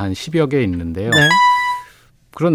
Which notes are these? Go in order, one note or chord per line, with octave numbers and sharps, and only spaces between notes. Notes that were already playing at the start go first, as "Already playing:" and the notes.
A6
G#6
B5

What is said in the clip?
한 10여 개 있는데요. 네. 그런